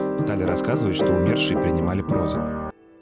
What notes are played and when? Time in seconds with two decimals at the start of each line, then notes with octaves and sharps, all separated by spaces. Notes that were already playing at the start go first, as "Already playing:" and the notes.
Already playing: D#3 G3 C4 G4
0.19 D#3
0.46 G3 C4 G4
0.73 D#3
0.99 G3 C4 G4
1.26 D#3
1.54 G3 C4 G4
1.81 D#2
2.08 D#3 G3 D#4
2.35 D#2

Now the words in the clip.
стали рассказывать, что умершие принимали Прозак.